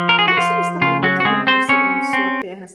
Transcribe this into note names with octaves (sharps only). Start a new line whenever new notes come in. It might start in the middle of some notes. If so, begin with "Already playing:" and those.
Already playing: F3
A#4
G#4
F#4
F3 F4
C#3 F4
F#3 F#4
F#4
G#3 C4 G#4
C4 C5
C4 C#4 C#5
C4